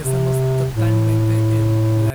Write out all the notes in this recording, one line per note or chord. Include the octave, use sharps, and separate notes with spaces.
C3
A2